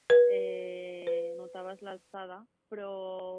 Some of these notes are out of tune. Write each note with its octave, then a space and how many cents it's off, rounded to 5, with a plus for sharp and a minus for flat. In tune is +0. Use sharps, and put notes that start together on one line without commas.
B4 -30
B4 +35